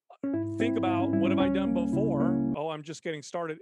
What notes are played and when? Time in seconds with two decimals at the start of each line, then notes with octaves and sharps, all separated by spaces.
0.24 C#4
0.34 G#2 E4
0.60 C4 E4
0.87 G#2 E4
1.00 C#4
1.13 G3 E4
1.26 C#4
1.40 C#2 C#4
1.67 A#3
1.93 C#3 E4
2.20 A#3 C#4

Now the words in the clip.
think about what have I done before? Oh, I'm just getting started.